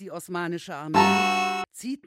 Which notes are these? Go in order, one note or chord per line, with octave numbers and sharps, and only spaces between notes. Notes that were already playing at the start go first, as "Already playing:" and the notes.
G2 F#4 A5 A#5 E6